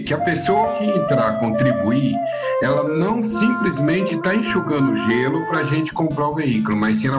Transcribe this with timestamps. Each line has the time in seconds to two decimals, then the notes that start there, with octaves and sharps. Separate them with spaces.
0.19 F5
0.45 F5
0.63 D5
0.86 D5
1.08 E5
1.53 D5
1.70 E5
1.75 D5
2.13 F5
2.23 E5
2.32 D5
2.42 C5
2.64 C5
2.86 A#4
3.31 F4
3.76 E5
3.87 D5
3.98 C5
4.09 E4
4.21 F4
4.43 F4
4.65 E4
4.77 F4
4.87 E4
4.99 F4
5.09 A4
5.32 A4
5.55 F4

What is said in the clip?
Que a pessoa que entrar contribuir, ela não simplesmente está enxugando gelo para a gente comprar o veículo, mas sim ela